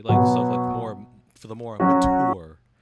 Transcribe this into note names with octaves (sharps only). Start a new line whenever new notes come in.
B2 F#3 B3 F#4
F#3 C#4 F#4